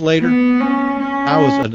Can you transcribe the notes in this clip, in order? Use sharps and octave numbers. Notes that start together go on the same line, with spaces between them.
B3
C#4
C#4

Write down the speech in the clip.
later? I was an